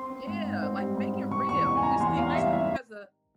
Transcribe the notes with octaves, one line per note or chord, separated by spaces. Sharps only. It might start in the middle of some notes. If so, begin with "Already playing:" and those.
Already playing: C4 C6
C4
G#2
G#2
C4
G3
G#2
C4
C3 C#6
E2 C#6
C3 C#6
G#5
C3 A#5
E2 C6
E2 F5
G3 E5
C3 E5